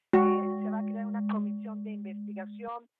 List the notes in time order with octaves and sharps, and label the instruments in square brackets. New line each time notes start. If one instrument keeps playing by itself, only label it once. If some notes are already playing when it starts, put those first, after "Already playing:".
[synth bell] G#3 [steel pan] F#4